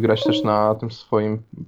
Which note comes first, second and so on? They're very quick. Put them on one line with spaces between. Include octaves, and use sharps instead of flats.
C5 C#5 D#4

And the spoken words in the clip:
grać też na tym swoim